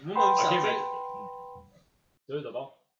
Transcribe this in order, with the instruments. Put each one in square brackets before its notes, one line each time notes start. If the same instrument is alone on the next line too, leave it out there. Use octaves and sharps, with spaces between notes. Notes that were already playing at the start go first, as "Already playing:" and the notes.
[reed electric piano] B4 F#5 G5 B5 C6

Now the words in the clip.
Moi, m'a Ok, sorti. mais. Deux d'abord.